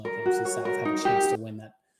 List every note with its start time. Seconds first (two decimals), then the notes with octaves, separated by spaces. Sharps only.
0.05 A#4
0.26 F#4
0.45 C#5
0.65 A#4
0.85 D#4
1.05 G4